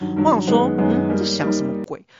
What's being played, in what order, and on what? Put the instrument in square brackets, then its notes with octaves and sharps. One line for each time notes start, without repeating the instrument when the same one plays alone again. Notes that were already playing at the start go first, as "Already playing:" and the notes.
Already playing: [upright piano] G2 D#3 F#3
G2 D#3 F#3
F#2 D#3 G#3 B3
F#2 D#3 G#3 B3
G3 A#3 D#4
G3 A#3 D#4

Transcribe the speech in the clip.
我想说，嗯，这响什么鬼？